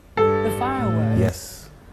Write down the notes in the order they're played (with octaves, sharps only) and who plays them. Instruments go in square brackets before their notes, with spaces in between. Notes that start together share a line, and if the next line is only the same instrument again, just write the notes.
[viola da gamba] G2 [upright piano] A4
[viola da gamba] A2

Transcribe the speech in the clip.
the fireworks. Yes,